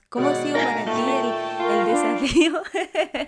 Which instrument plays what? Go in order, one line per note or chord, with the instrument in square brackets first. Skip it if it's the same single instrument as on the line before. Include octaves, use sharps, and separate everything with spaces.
[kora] G#2 B2 D#3 [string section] C#5 D5 F#5
[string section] D4 F5 [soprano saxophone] A#4 [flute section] G#5
[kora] A#2 [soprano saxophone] A3 [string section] A4 G5 A5 [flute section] C#6
[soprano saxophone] F4 [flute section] A#4 F5 C#6
[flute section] D4 F5 [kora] B4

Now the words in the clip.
¿Cómo ha sido para ti el, el desafío?